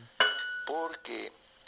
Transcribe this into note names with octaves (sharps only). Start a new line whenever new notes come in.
F#6